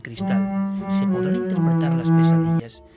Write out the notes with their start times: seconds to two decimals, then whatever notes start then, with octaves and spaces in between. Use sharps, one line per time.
0.19 G3
0.80 G3
1.10 F#3
1.56 E3
2.02 E3